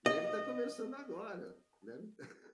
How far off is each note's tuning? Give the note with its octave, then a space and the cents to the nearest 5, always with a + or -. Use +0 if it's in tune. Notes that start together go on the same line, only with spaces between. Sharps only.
D#5 -20